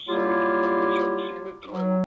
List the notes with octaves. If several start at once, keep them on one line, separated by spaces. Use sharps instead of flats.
F#3 G3 A#3 E4 F4 G4
F#3